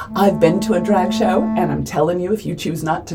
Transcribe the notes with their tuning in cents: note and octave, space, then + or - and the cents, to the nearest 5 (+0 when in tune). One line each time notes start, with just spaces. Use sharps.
A3 -5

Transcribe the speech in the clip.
I've been to a drag show, and I'm telling you, if you choose not to